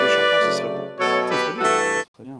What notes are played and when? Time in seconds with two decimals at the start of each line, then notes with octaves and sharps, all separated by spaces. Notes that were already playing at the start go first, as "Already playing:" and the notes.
Already playing: A2 G3 B4 D5
0.40 C#3 F#3 A3
0.98 B2 F#3 A3 A4 C#5
1.29 G4 B4
1.58 G2 E3 A3 F#4 A4